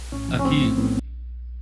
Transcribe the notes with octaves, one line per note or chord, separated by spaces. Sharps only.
A2 C#4
F3
C#4
A3 C4
A2
A2 B3